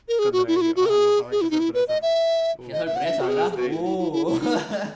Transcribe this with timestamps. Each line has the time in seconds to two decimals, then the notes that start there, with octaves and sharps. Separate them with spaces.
0.08 A#4
0.19 G#4
0.33 F#4
0.48 E4
0.56 F#4
0.61 E4
0.76 F#4
0.86 A#4
0.90 G#4
1.32 G#4
1.41 E4
1.51 D#4
1.60 E4
1.74 B4
1.88 D#5
2.02 E5
2.73 D#5
2.86 E5
2.96 F#5
3.05 E5
3.21 F#4
3.28 G#4
3.52 G#4
3.57 F#4
3.71 E4
3.84 E4
3.99 E4
4.13 E4
4.27 E4
4.41 D#4